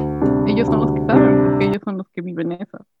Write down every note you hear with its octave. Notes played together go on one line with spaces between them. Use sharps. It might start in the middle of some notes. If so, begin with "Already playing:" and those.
Already playing: D2
C3 G3 D4
D2
C3 G3 D4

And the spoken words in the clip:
Ellos son los que saben, porque ellos son los que viven eso.